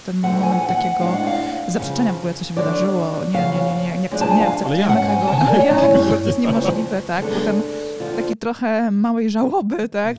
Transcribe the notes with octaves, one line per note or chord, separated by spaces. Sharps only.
D2 D3 F3 A3 F#5
F#5
G#5
F#5
G#5
F#5
A2 G#3 D4 F5
F#5
F5
F#2 C#3 F3
F#2 D3 F#3 D5
F#2 C#3 F#3 F5
F#2 F3 G#3 D4
A5
G#5
F5
G#2 G#3 C#4 F#5
G#5
A5
G#5
D5
C#5
A2 F#3 C#4
D2 C#3 F3 B3
C#3 G#3 B3 D4 A4
F2 D3 F3 F4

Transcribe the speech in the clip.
Ten moment takiego zaprzeczenia w ogóle, co się wydarzyło, nie, nie, nie, nie, nie, nie akceptujemy tego. Ale jak? W ogóle to jest niemożliwe, tak? Potem takiej trochę małej żałoby, tak?